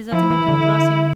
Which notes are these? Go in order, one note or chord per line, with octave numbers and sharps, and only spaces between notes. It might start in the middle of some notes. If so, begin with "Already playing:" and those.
F3 E4
E3
D3